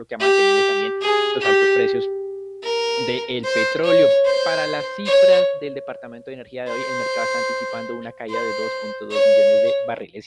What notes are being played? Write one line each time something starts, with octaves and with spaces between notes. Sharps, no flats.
G4
G#4
G4
A#4
C5
C#5
C5
C#5
C5
C5
C#5